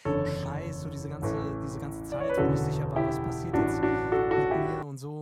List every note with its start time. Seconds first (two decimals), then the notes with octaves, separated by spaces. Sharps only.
0.05 F#1 E2 D3 A4 C#5
1.22 A1 A2 E3
2.12 D5
2.20 C#5
2.29 B4
2.37 E1 D2 C#3 E3 F#4 A4
2.96 E4 G4
3.53 A1 G2 E3 D4 F#4
3.83 D4 F#4
4.12 F#4 A4
4.31 F#4 A4
4.51 E4 G4